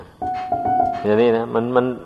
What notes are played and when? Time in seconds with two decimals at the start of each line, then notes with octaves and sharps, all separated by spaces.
0.22 F#5
0.52 F5
0.65 F#5
0.80 F5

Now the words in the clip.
อย่างนี้นะมันมัน